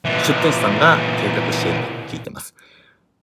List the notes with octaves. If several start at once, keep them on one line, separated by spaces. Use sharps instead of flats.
A#2 E3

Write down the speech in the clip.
出店者さんが計画していると聞いてます。